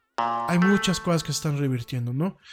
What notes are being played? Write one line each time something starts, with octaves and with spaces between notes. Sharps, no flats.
A#2
A3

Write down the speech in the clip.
hay muchas cosas que se están revirtiendo, ¿no?